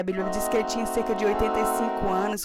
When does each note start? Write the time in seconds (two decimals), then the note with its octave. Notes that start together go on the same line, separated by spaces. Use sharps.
0.11 E5
0.17 A3 C4 D#4 F#4 D#5
1.22 G#4
1.34 A4
1.53 A4
1.74 A#4